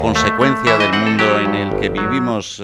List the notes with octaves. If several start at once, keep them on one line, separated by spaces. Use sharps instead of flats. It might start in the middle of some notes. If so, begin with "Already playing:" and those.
Already playing: D#2
A3
A3
E3 E5
D#5
C4 F#5
A4
F#3 G4
G2
G1
F#3